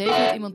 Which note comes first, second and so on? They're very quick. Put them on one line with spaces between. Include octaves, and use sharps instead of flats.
A4 G5 F#5 E5 C#5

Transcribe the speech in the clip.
heeft met iemand